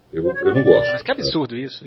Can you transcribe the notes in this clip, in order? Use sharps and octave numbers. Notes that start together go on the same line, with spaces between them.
C5
C#5
F#4
D5
D5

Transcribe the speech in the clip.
Eu, eu não gosto. Mas que absurdo isso.